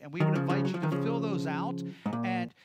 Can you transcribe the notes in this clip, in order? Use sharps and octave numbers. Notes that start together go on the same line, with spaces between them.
D#3 F#3
C#3 F3
C#3 F3
F#3
F3
D#3
C#3 F3
G#2
A#2